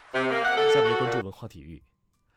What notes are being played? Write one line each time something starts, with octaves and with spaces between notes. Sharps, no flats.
C3
A#3
F#5
A4
F#4
A#2